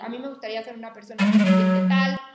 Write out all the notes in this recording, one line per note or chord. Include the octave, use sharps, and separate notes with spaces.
G3
G#3
A3
G#3
F#3